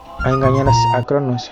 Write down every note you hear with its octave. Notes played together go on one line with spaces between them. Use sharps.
G#3 F6
D#6
A#2 C#6
C6
A#2 A#5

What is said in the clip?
a engañar a, Cronos.